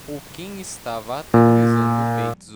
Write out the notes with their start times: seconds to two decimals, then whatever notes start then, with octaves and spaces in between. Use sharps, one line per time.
1.34 A#2